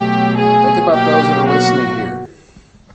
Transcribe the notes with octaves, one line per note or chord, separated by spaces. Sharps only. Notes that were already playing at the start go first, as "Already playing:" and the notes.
Already playing: B2 F#3 A3 G4
G#4
B2 F#3 A#3 G4
F#4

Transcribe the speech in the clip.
Think about those that are listening here.